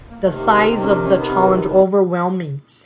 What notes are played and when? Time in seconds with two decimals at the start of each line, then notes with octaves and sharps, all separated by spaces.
0.09 A#3
0.24 C3 D#3 A3
0.39 A#3
0.54 B3
0.69 C3 D#3 C4
0.81 C#4
0.92 D4
1.04 C#4
1.14 C3 D#3 B3
1.61 B2